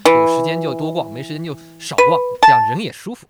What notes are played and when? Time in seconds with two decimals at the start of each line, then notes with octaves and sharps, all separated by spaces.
0.05 E3
1.98 B4
2.43 A5